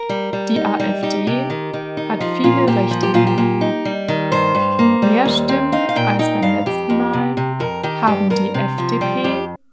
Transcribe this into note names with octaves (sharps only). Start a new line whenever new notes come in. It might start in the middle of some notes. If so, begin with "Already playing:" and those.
Already playing: A#4
G3
G3
D#4
G3
D#4 G4
C3 G4
D#3
D#3
D#4
F3
A#2 F4
A#2 G4
F3
G4
A#2 F4
G4
A#2
D#4
G3
D#3
G2 C5
G2
A#3
G3
D#2
C4
D#4 F5
F5
A#2 G5
D#4 G5
G2 F5
F2 G4
F2
C3
C3
F2 A#4
D#3 G4
G2 G4
G2 A#4
C3
F3
G3 G5
F2 G4